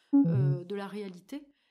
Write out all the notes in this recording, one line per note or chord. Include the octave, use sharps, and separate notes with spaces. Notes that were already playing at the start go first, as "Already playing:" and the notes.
C#4
E3
B2
C#3